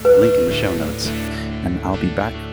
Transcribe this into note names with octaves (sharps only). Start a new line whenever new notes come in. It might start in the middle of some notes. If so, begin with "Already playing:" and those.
B4